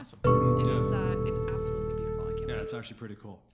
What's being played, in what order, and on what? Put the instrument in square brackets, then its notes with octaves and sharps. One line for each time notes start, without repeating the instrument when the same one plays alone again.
[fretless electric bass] D#1 G2 [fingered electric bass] B2 [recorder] A4 [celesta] B4 C#6